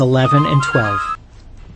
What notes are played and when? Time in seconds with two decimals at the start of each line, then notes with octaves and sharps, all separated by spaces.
0.24 D#6
0.37 C6
0.60 F6
0.73 G#6
0.84 D#6
0.98 E6